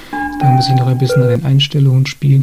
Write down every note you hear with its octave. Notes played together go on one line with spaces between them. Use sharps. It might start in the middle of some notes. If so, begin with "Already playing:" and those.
D4
C#4
B4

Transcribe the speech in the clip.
Da muss ich noch ein bisschen an den Einstellungen spielen.